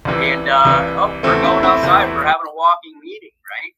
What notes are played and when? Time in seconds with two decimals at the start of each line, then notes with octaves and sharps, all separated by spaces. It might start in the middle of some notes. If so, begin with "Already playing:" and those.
0.05 C2 C3 E3
0.65 C2 C3 E3
1.23 E2 C3 E3 A3 C4
1.44 C4 E4
1.63 C4 E4
1.83 E2 C3 E3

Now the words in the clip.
and uh, oh, we're going outside. We're having a walking meeting, right?